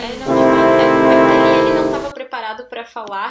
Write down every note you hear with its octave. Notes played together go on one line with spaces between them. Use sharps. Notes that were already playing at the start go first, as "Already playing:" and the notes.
C3 D#3 A3 C4 E4